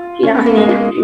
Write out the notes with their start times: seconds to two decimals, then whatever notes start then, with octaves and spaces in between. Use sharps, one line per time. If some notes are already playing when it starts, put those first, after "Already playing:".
Already playing: F4
0.23 C#4
0.35 B3
0.46 A#3
0.57 G#3
0.69 A#3